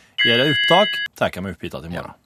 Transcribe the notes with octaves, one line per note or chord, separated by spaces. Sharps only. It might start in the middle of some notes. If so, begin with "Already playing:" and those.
G#6 B6 C7 F#7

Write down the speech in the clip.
Gjør jeg opptak, tar jeg meg opp hit i morgen.